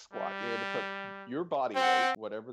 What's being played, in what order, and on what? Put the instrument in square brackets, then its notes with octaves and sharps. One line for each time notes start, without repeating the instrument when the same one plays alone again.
[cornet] G3
[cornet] C4 [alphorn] C5 [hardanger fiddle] F#5 G5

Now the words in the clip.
squat. You had to put your body weight, whatever